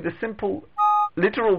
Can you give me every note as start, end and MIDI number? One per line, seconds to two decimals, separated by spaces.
0.78 1.04 80
0.78 1.05 87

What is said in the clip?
the simple literal